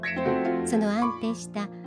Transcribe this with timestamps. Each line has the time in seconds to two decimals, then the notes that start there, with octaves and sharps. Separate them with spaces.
0.03 G#6 A#6 B6 C#7 D7 E7
0.25 F3 A3 C4 F#4
1.02 B5 C#6 D6